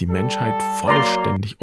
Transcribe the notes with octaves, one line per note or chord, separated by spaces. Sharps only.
G3 A4
F#3 A#3 D5 A#5 C6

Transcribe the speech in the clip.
die Menschheit vollständig